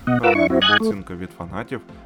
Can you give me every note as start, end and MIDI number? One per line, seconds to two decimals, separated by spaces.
0.07 0.18 47
0.07 0.18 75
0.07 0.18 78
0.23 0.34 65
0.23 0.34 70
0.23 0.34 71
0.23 0.34 78
0.23 0.34 86
0.23 0.34 88
0.35 0.47 62
0.35 0.47 64
0.35 0.47 85
0.50 0.59 60
0.50 0.59 64
0.50 0.59 66
0.62 0.77 75
0.62 0.77 78
0.62 0.77 80
0.62 0.77 90
0.62 0.77 92
0.80 0.91 57